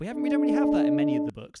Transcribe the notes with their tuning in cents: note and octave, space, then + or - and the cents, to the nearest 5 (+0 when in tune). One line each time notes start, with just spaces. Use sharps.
D4 +0 A4 -30 D#5 -25